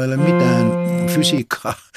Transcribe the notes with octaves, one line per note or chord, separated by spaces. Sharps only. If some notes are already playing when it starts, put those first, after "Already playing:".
F3
F3